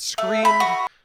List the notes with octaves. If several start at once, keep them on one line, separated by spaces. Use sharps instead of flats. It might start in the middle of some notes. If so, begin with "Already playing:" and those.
A3
B5
F#4